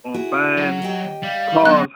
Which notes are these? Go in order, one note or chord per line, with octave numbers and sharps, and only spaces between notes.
E4 F#4 G#4
F#3
G4 D#5 G5
G3 F5
F#3 B3 D4 D#5 G5 F#6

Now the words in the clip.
on buying cars,